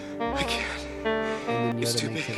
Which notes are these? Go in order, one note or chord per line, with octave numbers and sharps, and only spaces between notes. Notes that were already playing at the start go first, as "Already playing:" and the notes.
A#3
C#4
A#3
A3
A#3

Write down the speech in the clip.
I can't. And then Yoda makes big.